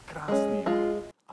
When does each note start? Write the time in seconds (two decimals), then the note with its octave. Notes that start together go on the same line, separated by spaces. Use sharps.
0.28 G#3 C#4
0.66 G#3 F4